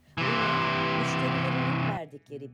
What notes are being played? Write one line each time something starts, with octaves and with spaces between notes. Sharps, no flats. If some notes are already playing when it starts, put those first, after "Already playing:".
C3 E3